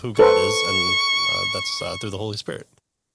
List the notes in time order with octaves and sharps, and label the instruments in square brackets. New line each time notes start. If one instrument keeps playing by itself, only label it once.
[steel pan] A4 B4 C5 [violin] C#6